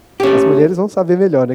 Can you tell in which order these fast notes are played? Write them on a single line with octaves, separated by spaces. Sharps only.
G4 C#4 A3